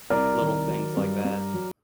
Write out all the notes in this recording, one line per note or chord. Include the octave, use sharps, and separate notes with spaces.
C2 A#4 D5
D#3
F#3
G2
G2
F#3